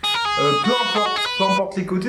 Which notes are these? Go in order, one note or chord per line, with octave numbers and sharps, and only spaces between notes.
G#4
A#4
G#4
F#4
G#4
F#4
G#4
B4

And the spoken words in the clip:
Euh, peu importe, peu importe les côtés.